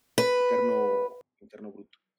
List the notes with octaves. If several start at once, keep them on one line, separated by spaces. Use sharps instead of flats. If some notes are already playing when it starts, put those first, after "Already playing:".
B4